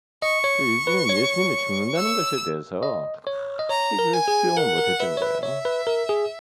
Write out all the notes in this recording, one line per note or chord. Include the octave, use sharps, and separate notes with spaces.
D#5 C#6
C#5
B4
C#5
E6
D#5
C#5
D#5
C#5 A#5
A#4
G#5
G#4
A#4 F#5
A#4
B4 E5
C#5
B4
C#5 E5
B4
A#4
G#4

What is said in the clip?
그 이들은 예수님이 죽는다는 것에 대해서 끝없이 그 수용을 못했던 거예요.